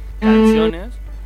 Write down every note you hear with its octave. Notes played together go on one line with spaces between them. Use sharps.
A3